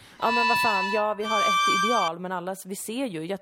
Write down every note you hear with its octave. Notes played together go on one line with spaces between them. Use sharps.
A5 B5
D6 G6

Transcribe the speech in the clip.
ja men vad fan, ja vi har ett ideal men alla, vi ser ju, jag